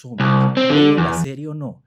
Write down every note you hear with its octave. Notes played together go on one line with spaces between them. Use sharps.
C2
C4
D3
E2